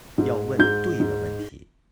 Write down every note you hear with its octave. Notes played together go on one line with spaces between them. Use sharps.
G#2
G#2 G6
G#2